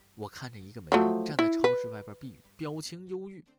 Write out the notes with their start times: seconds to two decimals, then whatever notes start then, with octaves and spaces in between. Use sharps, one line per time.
0.92 F3 F#3 A3
1.39 E4
1.64 B4